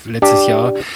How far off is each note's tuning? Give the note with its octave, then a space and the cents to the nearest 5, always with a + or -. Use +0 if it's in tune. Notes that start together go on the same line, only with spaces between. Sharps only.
D4 +0 G4 +0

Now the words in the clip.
letztes Jahr